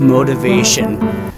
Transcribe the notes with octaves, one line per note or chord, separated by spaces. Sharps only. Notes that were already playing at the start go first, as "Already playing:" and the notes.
Already playing: E3 G3
D3
G3
A2
B2 A3
A3
G2 A3